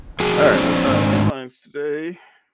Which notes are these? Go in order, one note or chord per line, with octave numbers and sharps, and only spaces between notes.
A#2 F3 F#4 G#4
C#4
C4 D4
G#2 D#3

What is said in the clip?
All right, uh, headlines today.